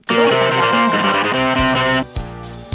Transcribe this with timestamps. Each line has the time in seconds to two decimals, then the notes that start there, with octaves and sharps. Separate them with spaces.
0.10 A#2 A#3 A#4
0.27 C#4
0.31 C3 C4
0.52 C3 C4 C5
0.62 A#2 A#3
0.73 A#2 A#3
0.93 G#2 G#3
0.98 F3
1.04 G2 G3
1.14 G2 G3
1.24 G#2 G#3
1.34 C3 C4
1.56 C3 C4
1.75 C3 C4